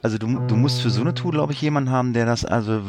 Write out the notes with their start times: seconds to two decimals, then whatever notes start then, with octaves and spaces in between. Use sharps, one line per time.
0.33 B2
0.83 B2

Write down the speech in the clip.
Also du, du musst für so eine Tour, glaube ich, jemanden haben, der das also